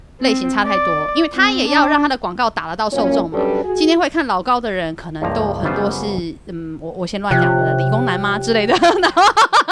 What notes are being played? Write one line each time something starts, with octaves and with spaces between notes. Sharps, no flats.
C4
D5
C4
D4
F#2 A#2 A#3 C#4
F#2 G3 C#4 D4 A4 B4
F#4 G#4
C#2 G2 F3 A#3 A#5
F#2 C#3 G3 B3 F4 C5
C3 F3 C#5 G5 F#6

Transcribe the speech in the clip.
类型差太多，因为他也要让他的广告打得到受众嘛。今天会看老高的人，可能都很多是，嗯，我我先乱讲的，理工男吗之类的。然后